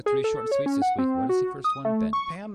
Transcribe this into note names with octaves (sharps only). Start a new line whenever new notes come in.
G#4
A4
C#5
C#4
F#5
C4
F#4
D#6
A3
C#6